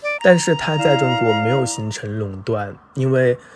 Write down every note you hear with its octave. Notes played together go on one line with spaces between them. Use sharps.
D5
A#5
E4 D5 F5 E7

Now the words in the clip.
但是它在中国没有形成垄断，因为